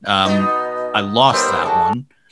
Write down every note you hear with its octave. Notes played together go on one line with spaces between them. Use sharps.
B2 B3 D#4
D#2 G3 B3 A#4 C5 E6
F#4 G#4 A4 D5